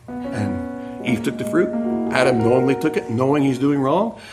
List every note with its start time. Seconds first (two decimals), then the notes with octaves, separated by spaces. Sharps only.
0.08 B3
0.24 C#4
0.33 B3
1.00 G#3
1.07 A#3
1.24 G#3
1.40 G#3
1.57 G#3
1.73 A#3
1.85 F#4
1.90 E4
2.07 G#4
2.23 F#4
2.40 A#4
2.56 A#4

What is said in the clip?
And Eve took the fruit. Adam knowingly took it, knowing he's doing wrong.